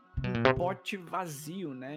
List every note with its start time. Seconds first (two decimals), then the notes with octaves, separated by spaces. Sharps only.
0.17 C3
0.24 B2
0.34 A#2
0.45 C3
0.56 C3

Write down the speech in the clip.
um pote vazio, né?